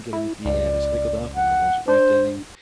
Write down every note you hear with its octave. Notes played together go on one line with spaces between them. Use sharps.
E4
C#2 D5
F#5
D4 C5